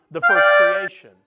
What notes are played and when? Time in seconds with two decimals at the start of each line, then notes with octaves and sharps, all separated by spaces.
0.23 F5
0.29 G5
0.35 D5